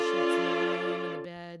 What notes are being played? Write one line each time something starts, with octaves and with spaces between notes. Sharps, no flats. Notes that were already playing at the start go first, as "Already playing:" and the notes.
Already playing: C#4 F4 A4 D5